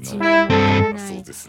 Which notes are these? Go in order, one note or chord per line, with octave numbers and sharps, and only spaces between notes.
E4
G2 C4 A4